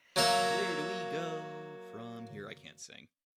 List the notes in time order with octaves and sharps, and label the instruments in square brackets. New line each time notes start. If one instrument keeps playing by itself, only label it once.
[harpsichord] F#3 A#3 A#4 E5